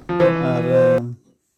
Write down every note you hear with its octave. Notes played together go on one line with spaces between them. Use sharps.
F3
E3 C5
C5